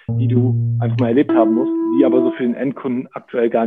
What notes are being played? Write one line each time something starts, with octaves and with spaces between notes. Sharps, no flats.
A#2
E4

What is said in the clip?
die du einfach mal erlebt haben musst, die aber so für den Endkunden aktuell gar